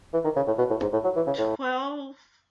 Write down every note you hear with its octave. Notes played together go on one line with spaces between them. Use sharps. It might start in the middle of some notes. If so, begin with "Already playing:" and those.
E3
D#3
C#3
A2
B2
A2
G#2
A2
F#3
E3
C#3
A2